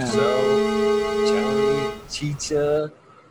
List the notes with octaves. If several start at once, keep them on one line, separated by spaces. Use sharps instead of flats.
A3 G#4